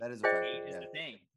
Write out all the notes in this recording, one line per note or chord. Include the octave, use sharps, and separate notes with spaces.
F4 G#4 C5 D5 D#5 G5